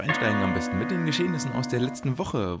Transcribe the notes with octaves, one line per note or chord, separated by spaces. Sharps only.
B3 D4 D#4 F4 C#5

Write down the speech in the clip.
einsteigen am besten mit den Geschehnissen aus der letzten Woche.